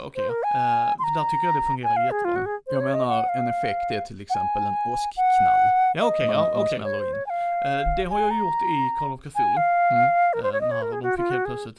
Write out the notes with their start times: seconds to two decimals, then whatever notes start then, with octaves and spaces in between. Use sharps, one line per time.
0.15 C5
0.29 A#4
0.43 G#5
0.99 C6
1.04 A#5
1.83 G#5
1.96 F5
2.11 G#4
2.25 F4
2.36 F#4
2.46 G#4
2.67 C5
2.81 C#5
2.94 D#5
3.08 F#5
3.29 F5
4.30 F#5
4.34 G#5
5.17 F#5
6.01 D#5
6.84 C#5
6.99 C5
7.13 C#5
7.26 G#5
7.30 F5
8.10 G#5
8.31 A#5
9.35 G#5
9.57 F5
10.33 A#4
10.43 C5
10.52 C#5
10.61 D#5
10.71 C#5
10.82 A#4
10.92 G#4
11.03 F#4
11.17 F4
11.31 F#4
11.45 G#4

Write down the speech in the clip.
okej ja. Eh, för där tycker jag det fungerar jättebra. Ja. Jag menar, en effekt är till exempel en åskknall. Ja okej, man, ja man okej. smäller in. Eh, det har jag gjort i Call of Cthulhu. Mm. Eh, när de fick helt plötsligt